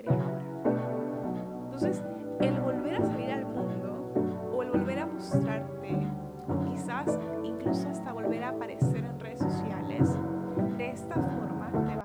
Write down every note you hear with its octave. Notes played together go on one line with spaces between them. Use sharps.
C#3 F#3 C#4 E4 B4
B2 A3 D4 G4 B4
B1 B2 F#3
A2 E3 G3 B3 D4
B1 B2 G3 D4 F#4
A2 E3 A3 D4 G4
B2 F#3 B3 F#4 C#5
G2 F#3 A3 D4 F#4
F#2 E3 G3
C#3 G3 C#4 G4 C#5
D2 D3 G3
F#1 F#2 D3 F#3 C#4
E3 A3 E4 B4 D5
A2 F#3 C#4 E4
E3 A3 E4 G4 D5
D2 C#3 F#3 B3
A1 G2 D3 F#3
F#1 F#2 C#3 E3 B3
A2 G3 B3 E4
F#1 E2 D3 F#3 C#4
D2 D3 A3 E4 A4